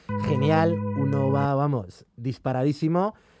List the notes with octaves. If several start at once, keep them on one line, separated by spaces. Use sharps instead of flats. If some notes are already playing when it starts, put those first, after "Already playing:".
G#2 B4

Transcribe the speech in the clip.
genial, uno va, vamos, disparadísimo.